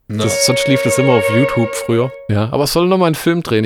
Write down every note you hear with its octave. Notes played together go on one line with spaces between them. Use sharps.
A#4 C#5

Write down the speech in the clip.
Das, sonst lief das immer auf YouTube früher. Ja, aber es soll nochmal einen Film drehen.